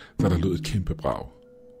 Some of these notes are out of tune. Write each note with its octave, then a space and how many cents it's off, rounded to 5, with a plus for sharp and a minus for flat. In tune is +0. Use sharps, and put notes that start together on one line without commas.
D#3 +0 C4 +30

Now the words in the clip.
da der lød et kæmpe brag.